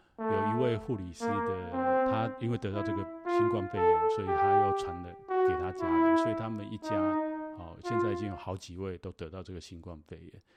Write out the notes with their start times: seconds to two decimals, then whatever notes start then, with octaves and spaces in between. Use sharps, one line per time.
0.19 A3
1.21 A#3
1.73 C4
2.74 E4
3.26 F4
3.77 A4
4.28 G4
5.29 F#4
5.80 E4
6.83 D#4
7.85 F4